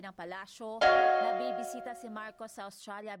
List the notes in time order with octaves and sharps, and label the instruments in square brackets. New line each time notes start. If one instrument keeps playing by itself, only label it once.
[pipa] F#4 C#5 D#5 F5